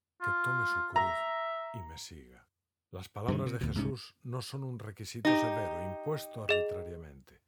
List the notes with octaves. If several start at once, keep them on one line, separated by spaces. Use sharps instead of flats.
F4
E5 A#5
G2 D3 D#3
C3
D2 B2
C2 G#2 C3 C#4
D#4 G4
G#4 D#5 F7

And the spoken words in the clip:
que tome su cruz y me siga. Las palabras de Jesús no son un requisito severo impuesto arbitrariamente.